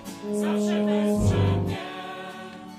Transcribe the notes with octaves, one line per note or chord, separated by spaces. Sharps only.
G#3
G1 F2